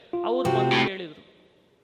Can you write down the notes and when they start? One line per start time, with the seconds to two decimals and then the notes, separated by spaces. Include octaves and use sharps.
0.13 F4
0.45 C3 C4 F#4
0.72 A2